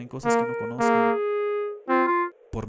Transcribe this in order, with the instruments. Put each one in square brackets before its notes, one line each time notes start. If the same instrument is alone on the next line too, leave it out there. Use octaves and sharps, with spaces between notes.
[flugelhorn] A#3 [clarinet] A#4
[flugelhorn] A#3 [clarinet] G#4
[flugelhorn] C4 [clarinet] F4
[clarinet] F4